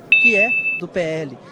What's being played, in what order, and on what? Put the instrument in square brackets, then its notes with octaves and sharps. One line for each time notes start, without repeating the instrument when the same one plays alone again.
[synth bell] E7